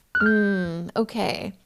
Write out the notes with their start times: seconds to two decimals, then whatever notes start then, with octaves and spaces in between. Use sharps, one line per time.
0.15 F#6
0.20 F6
0.26 G6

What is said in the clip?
Mm, okay.